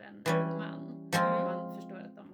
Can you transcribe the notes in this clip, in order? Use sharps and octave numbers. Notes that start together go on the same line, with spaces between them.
E3 G3 C#4
F3 G#3 C4 F4